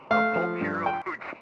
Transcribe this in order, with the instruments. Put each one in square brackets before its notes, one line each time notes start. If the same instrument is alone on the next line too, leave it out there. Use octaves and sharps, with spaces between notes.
[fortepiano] A3 F5
F3
G2
G5